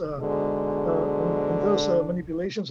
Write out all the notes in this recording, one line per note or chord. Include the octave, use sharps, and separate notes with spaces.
G#2 B2 D3 G#3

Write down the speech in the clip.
uh, uh, on, on, those uh, manipulations